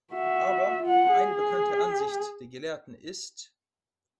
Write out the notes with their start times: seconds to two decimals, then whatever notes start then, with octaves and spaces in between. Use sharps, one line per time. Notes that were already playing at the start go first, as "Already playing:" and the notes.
0.14 F#4 E5
0.83 F4 F#5
1.13 G#4